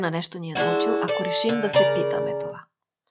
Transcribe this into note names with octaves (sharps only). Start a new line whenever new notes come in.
G#3 D4 E4 F#4
A4 D5
D3
C#3 A#4 D5